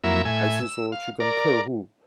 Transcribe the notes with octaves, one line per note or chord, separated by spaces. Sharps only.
F2 F#3 A#3 E4 E5
A2 E5 G#5
E6
F5
A#4 D5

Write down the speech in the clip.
还是说去跟客户